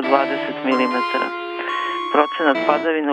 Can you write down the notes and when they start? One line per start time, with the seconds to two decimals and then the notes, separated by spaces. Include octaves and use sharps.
0.04 D4 E4 F#5
0.72 C6
0.92 F4
1.69 C#6
2.55 B1 A#2 E4